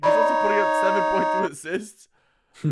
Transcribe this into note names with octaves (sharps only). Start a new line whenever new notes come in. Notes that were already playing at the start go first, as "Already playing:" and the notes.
D#4 C#5 D5 B5